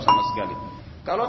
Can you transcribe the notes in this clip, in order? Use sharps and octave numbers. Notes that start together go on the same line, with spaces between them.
B5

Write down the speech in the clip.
sama sekali. Kalau